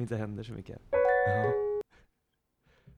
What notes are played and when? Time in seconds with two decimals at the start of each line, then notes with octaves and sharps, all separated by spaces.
0.93 B4 C#5
1.05 F#5 A6
1.44 G#4